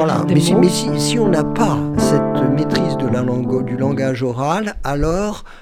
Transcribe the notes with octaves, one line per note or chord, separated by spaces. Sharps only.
D3
A3 D4
D3
A3 D4
D3
A3 C4 E4 G4
D3
A3 C4 E4 G4
A2
G3 B3
A2